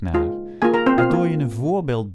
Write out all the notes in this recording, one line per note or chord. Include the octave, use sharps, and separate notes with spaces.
G#3 F4
A#3 F4 G#4 G#5
A#4 A#5
C4 C5
F4 F5
A#3 F4